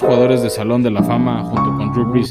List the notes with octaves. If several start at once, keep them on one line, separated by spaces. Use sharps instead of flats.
F#4 A4 B4 C5 D#5
A#1
C#2 C#6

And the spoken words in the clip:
jugadores de Salón de la Fama junto con Drew Brees